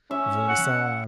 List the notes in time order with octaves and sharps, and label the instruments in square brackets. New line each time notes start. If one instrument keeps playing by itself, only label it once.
[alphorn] C#4 [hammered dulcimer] E5
[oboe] F#5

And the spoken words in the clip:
והוא ניסה